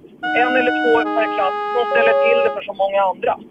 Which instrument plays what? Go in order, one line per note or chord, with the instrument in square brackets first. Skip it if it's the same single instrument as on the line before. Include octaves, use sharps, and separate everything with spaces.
[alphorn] D#4 [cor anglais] F#5
[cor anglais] G#4
[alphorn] C#5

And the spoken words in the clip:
en eller två per klass som ställer till det för så många andra.